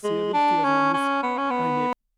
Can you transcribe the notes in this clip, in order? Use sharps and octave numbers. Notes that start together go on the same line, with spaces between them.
G#3
D4
C#4
C#4
B3
C#4
B3